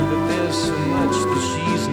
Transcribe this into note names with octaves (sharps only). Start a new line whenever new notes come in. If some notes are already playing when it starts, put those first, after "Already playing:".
Already playing: E4
C#4
F#4